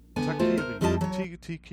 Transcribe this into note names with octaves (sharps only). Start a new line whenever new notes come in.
D3 B3 G#5
D#3 A3 F4 F#4 C5
A#4 C5
F2 G3 E4 F4 D#5 A5
F#3 C#5